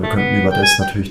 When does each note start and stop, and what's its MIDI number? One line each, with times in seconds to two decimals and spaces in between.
0.03 0.12 57
0.16 0.45 59
0.51 0.60 79
0.63 0.74 80
0.81 0.89 79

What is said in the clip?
wir könnten über das natürlich